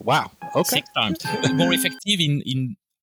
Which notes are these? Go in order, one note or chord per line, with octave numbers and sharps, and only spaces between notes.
G#5
B3 G#4 A5 G6
C4 G#4
G6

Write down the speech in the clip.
Wow. Okay. Six times more effective in in